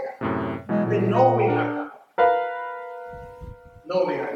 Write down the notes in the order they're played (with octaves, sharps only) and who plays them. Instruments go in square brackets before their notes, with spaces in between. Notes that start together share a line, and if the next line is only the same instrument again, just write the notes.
[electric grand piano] F#2 A2 C3
[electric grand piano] B2 E3 F#3 [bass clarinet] G#3
[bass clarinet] A#2
[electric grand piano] D#5 F#5 A#5
D4 A#4 F#5
[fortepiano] A#4 B4 F5 B5